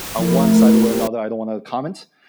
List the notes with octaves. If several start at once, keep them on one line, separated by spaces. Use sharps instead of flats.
F3 A3 E4 A#4
F3 A3 E4 A#4
F3 C4 G4 A#4